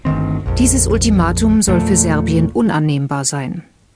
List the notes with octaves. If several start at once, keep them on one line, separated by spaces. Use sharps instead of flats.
G1 D2 D#3 C4
A#1 F2
E2 A#2 F3 A3